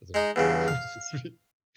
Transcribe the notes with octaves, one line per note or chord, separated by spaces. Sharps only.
G#3 D#4
E2 G2 C#3
F5